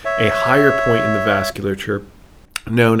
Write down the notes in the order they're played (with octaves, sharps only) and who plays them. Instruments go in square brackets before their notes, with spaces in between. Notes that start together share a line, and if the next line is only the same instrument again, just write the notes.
[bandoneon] C#5 E5